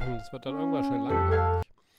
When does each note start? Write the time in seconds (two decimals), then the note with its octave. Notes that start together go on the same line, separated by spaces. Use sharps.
0.01 F5
0.48 C#4
1.09 F2 G3 A4 C#7
1.31 A4 F5 G#6